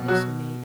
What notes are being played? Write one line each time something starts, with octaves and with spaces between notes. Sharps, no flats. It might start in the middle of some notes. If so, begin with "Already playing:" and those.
Already playing: B2
F#3 F#4